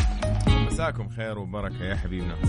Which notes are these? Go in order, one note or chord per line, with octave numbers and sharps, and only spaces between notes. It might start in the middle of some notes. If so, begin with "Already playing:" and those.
G#2
A2
A#2
B2